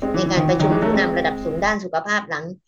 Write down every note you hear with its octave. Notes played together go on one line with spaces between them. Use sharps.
G#3 C4
E3
E3
D#3
E3
D#3 F#3
E3 G#3
F#3 A3
G#3 C4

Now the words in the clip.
ในการประชุมผู้นำระดับสูงด้านสุขภาพหลัง